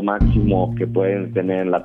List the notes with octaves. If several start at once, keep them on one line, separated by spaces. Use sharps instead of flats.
A#2